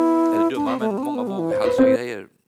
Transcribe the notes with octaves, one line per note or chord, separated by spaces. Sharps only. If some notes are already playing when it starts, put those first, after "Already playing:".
Already playing: B3 E4
D4
C4
A3
G3
C4
D4
B3
G3
E3
C5
B4
C4 C5